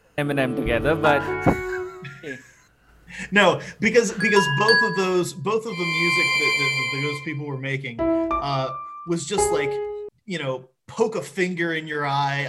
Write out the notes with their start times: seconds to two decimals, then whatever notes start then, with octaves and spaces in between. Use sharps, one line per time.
0.19 A2 D3
0.66 F#1
1.04 G#5 B5 F6
1.26 F#4
4.20 G#6
4.36 B5
4.69 G#6
5.75 C6 D7
7.99 E4
8.31 D6
9.38 G#4